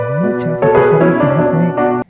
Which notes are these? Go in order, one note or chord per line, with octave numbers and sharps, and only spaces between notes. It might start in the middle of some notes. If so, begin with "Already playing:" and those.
Already playing: B4 D5
B2
B2 A4 C#5
G#4 B4
B2 C#4 E4
D4
C#4
B2 D4
B2 D4 F#4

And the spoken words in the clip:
muchas, a pesar de que no fue